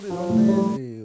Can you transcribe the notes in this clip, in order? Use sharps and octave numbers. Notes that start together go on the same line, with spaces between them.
F3
A2
G3